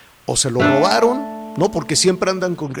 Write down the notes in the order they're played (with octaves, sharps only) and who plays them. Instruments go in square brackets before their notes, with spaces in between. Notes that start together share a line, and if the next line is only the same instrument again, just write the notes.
[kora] A3 D4 A4